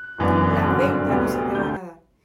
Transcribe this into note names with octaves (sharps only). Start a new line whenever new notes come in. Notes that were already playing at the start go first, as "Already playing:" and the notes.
Already playing: F#6
F#1 F#2 E3 B3 D4
G2 D3 F#3 C4 F#6
D2 C3 F#3 B3
D3 A3 G6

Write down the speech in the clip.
las ventas no se te van a dar.